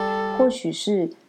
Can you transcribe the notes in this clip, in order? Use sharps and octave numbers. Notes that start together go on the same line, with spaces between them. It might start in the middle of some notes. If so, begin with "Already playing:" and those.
Already playing: G3 A4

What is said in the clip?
或许是